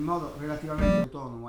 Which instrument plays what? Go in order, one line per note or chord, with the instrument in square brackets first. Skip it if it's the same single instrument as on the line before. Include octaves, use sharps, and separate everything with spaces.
[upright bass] F3 A#3 [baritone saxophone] G3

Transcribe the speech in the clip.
modo relativamente autonomo